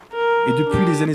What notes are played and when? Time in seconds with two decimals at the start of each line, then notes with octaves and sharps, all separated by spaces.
0.13 A#4
0.66 D4 G4